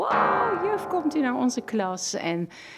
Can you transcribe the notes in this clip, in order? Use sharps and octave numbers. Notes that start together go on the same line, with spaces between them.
D#2 G#2 D3 E3 G3 G#3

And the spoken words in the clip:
Oh, juf, komt u naar onze klas? En